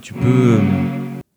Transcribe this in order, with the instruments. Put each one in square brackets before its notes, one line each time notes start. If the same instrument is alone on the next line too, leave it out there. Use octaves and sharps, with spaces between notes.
[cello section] C#3 F#3 A#3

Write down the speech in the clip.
Tu peux,